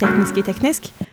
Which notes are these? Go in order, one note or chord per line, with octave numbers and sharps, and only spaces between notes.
G3 A3 A#3 C#4 D4 F#4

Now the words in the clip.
tekniske i teknisk.